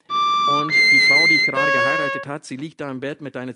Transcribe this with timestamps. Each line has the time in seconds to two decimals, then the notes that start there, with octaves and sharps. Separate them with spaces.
0.12 D6
0.71 C7
1.56 C#5